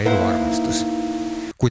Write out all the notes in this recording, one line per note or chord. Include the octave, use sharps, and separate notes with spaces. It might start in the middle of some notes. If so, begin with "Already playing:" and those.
A#3 D#4 E4 B4 C5 F#5